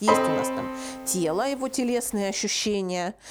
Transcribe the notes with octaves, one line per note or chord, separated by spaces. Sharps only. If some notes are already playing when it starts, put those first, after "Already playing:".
C4 A4 D#5 B5 C6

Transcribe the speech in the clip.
Есть у нас там тело, его телесные ощущения,